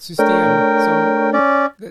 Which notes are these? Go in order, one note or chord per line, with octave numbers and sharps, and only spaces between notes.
A3 D4 A#4 C#5 G5
C#4 D5